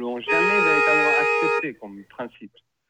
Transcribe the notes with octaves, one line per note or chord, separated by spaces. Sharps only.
G#4 A#4 D#7